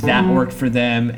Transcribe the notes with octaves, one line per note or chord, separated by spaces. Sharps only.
D3
G#3
F#3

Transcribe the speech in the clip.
that worked for them,